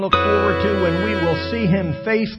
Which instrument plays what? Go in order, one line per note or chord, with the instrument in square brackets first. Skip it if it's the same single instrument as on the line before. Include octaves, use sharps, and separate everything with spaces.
[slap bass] F2 [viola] E4 [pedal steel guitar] F#4 B4 D#6 [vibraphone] C#5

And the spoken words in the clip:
look forward to when we will see Him face